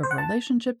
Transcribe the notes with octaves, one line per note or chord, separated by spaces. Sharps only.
C5
F#5
A5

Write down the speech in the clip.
of relationship